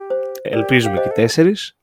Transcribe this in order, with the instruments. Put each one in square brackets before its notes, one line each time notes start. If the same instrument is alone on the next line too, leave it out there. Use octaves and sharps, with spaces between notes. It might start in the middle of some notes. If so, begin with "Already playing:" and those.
Already playing: [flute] G4
[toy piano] C5
[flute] G4 [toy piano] A#4 D5
[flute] G4 [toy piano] F5
[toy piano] C5 D#5
[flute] A4